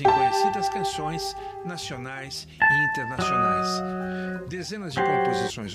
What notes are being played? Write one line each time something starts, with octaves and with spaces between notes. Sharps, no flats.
G4 A5
A5
F#3 D#5
F#3 G4 C5